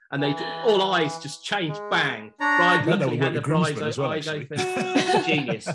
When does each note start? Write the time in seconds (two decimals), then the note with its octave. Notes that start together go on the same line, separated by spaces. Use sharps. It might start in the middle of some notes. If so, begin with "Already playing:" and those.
0.17 E3
1.68 G#3
2.40 D4 C#5 D5 A#5
4.58 F#4